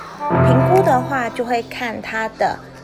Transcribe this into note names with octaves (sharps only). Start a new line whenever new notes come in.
D4
F2 C3 F3 E4
E4